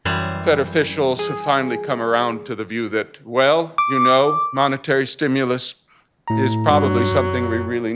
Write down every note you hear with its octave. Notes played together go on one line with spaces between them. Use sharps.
F#2 E3 G3 C5
G#4
D6
A2 A#5
G2 F#3
F#2